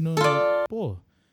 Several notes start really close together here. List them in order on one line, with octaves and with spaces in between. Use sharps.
A4 F4 D5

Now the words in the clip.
No, no- pô,